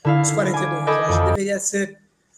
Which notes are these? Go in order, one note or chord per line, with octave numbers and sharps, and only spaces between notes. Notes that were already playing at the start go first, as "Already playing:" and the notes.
D3 E4 F5
G#5 D6
A4 D#5 G#5 B5 D6 G6
F2